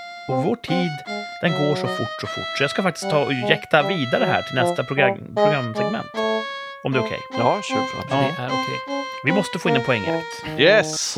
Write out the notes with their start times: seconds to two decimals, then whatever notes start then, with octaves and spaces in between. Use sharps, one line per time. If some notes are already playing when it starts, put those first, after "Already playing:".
Already playing: F5
0.29 C4
0.68 C4 F#5
1.06 G#3 F5
1.46 F#3 E5
1.85 D#5
2.24 E5
3.02 G3 F#5
3.41 G#3
3.80 G3 E5
4.19 F#3
4.58 F3
4.97 G3
5.37 G#3 D#5
5.75 G#3 D5
6.14 A3 C#5
6.92 A3 C5
7.31 C4 C5
7.70 C4 C5
8.09 C#4 C#5
8.48 C4 C5
8.88 C#4 C5
9.27 C4 B4
9.66 A#3 A#4
10.05 E3
10.44 D#3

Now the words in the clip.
Och vår tid, den går så fort, så fort. Så jag ska faktiskt ta och jäkta vidare här till nästa program, programsegment. Om det är okej. Ja, kör för absolut. Ja. Det är okej. Vi måste få in en poängjakt. Yes!